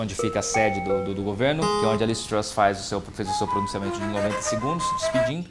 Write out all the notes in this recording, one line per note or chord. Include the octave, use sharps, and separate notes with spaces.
A#4
G5
B4
G#3
G#5
B5
F4
E4
D#5
C5
D#5
C6
C6
E5
E5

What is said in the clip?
onde fica a sede do, do, do governo, que é onde a Liz Truss faz o seu, fez o seu pronunciamento de 90 segundos, se despedindo.